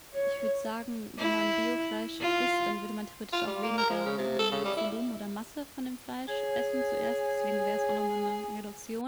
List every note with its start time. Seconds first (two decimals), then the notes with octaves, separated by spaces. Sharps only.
0.14 C#5
1.18 E4
2.20 F4
3.33 F4
3.47 G3
3.63 A#3
3.78 A#4
3.89 F3
4.05 C#3
4.18 C3
4.39 A4
4.51 C#3
4.64 G3
4.77 E4
6.28 G#4 C#5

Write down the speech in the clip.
Ich würde sagen, wenn man Biofleisch isst, dann würde man theoretisch auch weniger hm, Volumen oder Masse von dem Fleisch essen zuerst. Deswegen wäre es auch nochmal eine Reduktion.